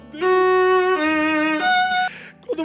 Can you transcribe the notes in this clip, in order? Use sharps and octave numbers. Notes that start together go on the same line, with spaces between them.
F#4
D#4
F#5